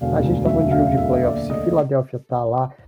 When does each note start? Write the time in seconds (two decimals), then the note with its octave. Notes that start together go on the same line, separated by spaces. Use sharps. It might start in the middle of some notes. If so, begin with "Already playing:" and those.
Already playing: E1 D3 F5
0.20 D2
0.46 F#3 E5
0.71 E1 F5
0.97 D3 E5
1.23 A#2 D5
1.50 A3 D#5